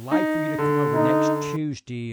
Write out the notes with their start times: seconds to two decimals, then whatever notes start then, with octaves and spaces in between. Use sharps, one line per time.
0.11 D#4
0.58 D3
0.95 D#4